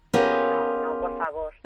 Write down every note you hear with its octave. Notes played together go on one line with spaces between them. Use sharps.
B3 C#4 F4 G4 G#4 A#4